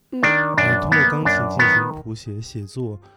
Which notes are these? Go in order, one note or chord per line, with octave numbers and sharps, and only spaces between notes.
D#3 D4
F#2 D4
A#3 B3
F#2 D4
D#3 B3